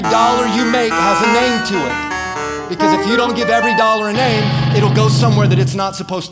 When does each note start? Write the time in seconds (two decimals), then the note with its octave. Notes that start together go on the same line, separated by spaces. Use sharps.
0.04 A2
0.57 D#3
0.91 E3
1.23 A#3
1.42 F#4
1.74 A#3
1.89 D4
2.10 F#3
2.35 D3
2.79 D#4
2.96 G4
3.09 A#4
3.25 C#4
3.40 D5
3.62 A5
4.15 A2 C3 D#3 C#5 G#5